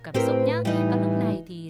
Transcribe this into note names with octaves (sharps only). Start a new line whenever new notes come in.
A2 C4 G4 A#4 B4
E3 G3 D#4